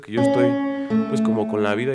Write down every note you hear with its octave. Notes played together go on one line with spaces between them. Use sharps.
C#4
A3